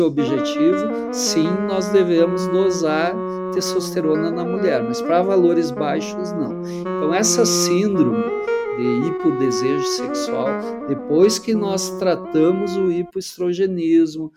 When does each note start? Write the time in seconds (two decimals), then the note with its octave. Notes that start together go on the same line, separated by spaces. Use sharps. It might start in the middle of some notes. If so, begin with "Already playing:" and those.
0.18 A#3
0.28 D#4
0.37 D4
0.55 D4
0.72 D4
0.90 A#3
1.08 B3
1.27 G#3
1.44 G#3
2.17 F#3
2.89 F#3
3.57 F3
3.60 F#3
3.79 F3
3.96 F#3
4.14 G#3
4.32 B3
4.45 A#3
4.57 G#3
4.70 A#3
5.05 D4
5.14 B3
5.22 A#3
5.31 B3
5.76 G#3
5.87 F#3
5.97 G#3
6.49 F3
6.85 F#3
7.21 F3
7.94 F#3
8.11 A#3
8.29 G#4
8.48 A#4
8.65 G#4
8.84 G#4
9.02 F#4
9.20 F#4
9.99 B3
10.09 D4
10.27 A#3
10.46 G#3
10.63 A#3
10.81 D4
10.99 B3
11.18 F#3
11.54 F3
11.77 F#3
12.02 F#3
12.26 F4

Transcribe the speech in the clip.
objetivo, sim, nós devemos dosar testosterona na mulher, mas para valores baixos, não. Então, essa síndrome de hipodesejo sexual, depois que nós tratamos o hipoestrogenismo,